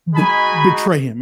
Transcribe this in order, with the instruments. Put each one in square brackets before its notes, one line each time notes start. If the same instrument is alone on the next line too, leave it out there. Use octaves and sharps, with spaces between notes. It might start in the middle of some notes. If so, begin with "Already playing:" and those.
[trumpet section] G#3 D#4 F#4 G#5 B5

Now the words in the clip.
b- betray him.